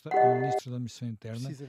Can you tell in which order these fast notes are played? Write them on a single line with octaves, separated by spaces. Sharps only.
F#5 G4 D#5